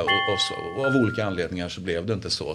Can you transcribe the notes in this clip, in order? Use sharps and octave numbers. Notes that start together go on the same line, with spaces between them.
G5 C#6 A6 C7 F#7 G7
F6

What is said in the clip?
Och, och, så, och, av olika anledningar så blev det inte så.